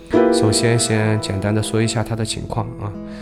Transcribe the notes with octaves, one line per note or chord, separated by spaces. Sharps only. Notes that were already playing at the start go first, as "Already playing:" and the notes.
A#3 E4 F4 G4 B4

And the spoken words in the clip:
首先，先简单的说一下他的情况啊，